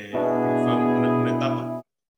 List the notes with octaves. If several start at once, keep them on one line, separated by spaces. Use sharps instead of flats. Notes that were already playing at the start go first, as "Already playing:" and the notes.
B2 B3 D4 E4 G#4